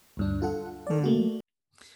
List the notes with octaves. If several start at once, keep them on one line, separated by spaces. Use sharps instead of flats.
D2 G2 D4
F4 A4 F#5
A4 D5
A3 A#3 F#4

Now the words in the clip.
うんうん。